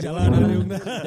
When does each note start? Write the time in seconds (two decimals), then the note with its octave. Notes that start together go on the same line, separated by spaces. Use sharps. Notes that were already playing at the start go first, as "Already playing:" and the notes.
0.19 F#2
0.27 B2
0.36 G#2